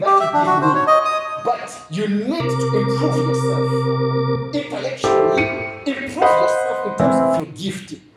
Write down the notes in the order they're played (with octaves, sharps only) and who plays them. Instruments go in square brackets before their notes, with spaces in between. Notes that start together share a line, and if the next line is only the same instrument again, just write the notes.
[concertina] G4
E5
D4
F#4
C5
C#5
D#5
D#6
[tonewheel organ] C3 A#4 D6
[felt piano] E4 G4 A4 C5
C#7 D#7
C5 D#5 F#5 B5 C6 D#6
E3 C4 E4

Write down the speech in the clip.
that you give me, but you need to improve yourself intellectually, improve yourself in terms of your gift.